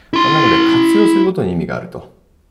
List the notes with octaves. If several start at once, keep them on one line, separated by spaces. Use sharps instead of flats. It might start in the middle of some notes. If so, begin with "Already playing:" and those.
E4 C6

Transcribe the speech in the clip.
まあなので活用することに意味があると。